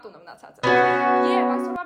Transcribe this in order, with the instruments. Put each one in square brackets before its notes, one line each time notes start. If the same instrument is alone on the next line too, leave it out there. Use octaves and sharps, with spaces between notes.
[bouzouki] B3 C#4 F#4